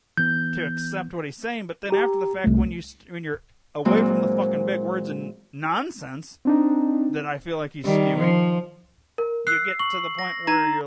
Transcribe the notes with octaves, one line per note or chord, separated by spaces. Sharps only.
E3 B3 G6
G4 A#5
C2 A3
A#2 E3 F#3 G#3 A#3 C4
C4 D4 D#4
D#3 G3
F3
A#4
E6 F#6 C7
C#6 F#7
A#6
D#4 A#5 G#6 D#7